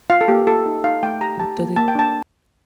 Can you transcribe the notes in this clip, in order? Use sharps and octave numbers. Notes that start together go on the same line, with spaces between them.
F4 F5
A4
A#3 G4
F4 A4
D#4
D#4 F5
A3 G5
G4 A#5
G4 A5
A#3
A#3 A5
G5
D4 A5